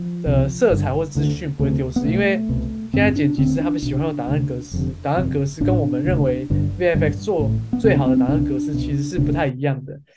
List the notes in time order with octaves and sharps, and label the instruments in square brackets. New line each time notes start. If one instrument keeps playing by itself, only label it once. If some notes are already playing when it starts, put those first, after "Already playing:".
Already playing: [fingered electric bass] F3
C2 C3
G1 G2 D3
D2 D3
D2 C3
B3
B1 B2 A3
C2 B2
A1 G2 D3 C4
D4
E1 D2 D3 C4
D4
B1 B2 D4
D2 C3
F1 F2 D3
G1 F2 C3
A1 A2 D4
E1 D2 C3
G1 G2 D3
A1 G2 D3
A1 A2
B3
D2 C3 C4
D4
C4
C4
C2 B2 D4
C2 B2
E1 D2 C3 D4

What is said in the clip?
的色彩或资讯不会丢失？因为 现在剪辑师他们喜欢用档案格式，档案格式跟我们认为 VFX 做最好的档案格式其实是不太一样的。